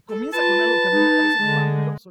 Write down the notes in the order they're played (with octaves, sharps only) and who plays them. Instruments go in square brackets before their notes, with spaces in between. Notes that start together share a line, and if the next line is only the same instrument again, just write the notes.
[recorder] A4
[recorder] F4 [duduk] B4 [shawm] A5
[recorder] D#4
[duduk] D3 [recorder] G#3